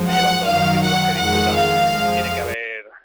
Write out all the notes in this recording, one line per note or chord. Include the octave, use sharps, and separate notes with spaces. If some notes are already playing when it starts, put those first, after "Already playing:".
Already playing: F#2 F3 G#3
F#5
F#2 D#3 F#3 F5
F#5
F2 D#3 G#3 F#5
F5
F2 F3 G#3